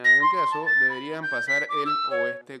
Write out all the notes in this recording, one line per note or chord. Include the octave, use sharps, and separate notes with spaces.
A#6
C6
C6
A5
A6
B5
G6
B6
D6
E6
C#5